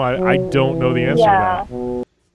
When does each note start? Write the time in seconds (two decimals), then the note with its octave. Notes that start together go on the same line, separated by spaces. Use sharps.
0.16 F#3
0.46 E3
1.70 B2